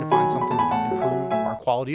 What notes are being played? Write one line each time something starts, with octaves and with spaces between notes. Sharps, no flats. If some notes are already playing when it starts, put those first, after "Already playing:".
Already playing: D#3
F#3 G#5 B5
E2
B5
E2 A5
G#5 B5
A2 F#5 A5
F#3
E5 G#5
F#3
A2 E5 G#5